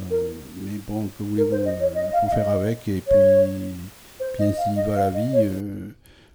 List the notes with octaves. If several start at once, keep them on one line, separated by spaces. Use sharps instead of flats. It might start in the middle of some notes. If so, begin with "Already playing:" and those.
A#4
A#4
C5
D#5
C#5
D#5
F5
F5
D#5
C#5
C5
D#5
F5
D#5
F5
D#5
C#5